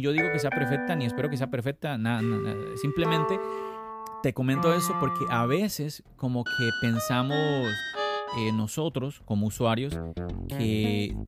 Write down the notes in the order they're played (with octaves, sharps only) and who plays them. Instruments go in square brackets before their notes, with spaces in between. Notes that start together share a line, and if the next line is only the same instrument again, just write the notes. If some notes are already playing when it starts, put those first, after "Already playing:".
[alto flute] A4 [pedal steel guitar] B4 D5 F#5
[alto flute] B3 [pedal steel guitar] B4 D5 G5
[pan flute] G4
[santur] A3
[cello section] F3 [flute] D6
[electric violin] F#6
D#5
C#4 A#6
G6 A#6
G#4 D5
B5
[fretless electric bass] E2
F2
F1
C#3
F#2
A#3
G#1